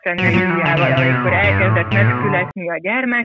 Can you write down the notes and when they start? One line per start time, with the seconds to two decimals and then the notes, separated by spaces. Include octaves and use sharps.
0.18 F#3
0.34 F#3
0.50 E3
0.65 D3
0.77 D3
0.81 C3
0.97 C3
1.12 B2
1.28 G2
1.44 G2
1.59 A2
1.91 A2
2.07 B2
2.22 D3